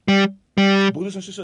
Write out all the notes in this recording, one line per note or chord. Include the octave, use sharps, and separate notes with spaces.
G3
G3